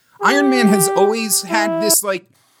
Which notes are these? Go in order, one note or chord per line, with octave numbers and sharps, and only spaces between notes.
G4
E4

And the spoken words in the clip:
Iron Man has always had this like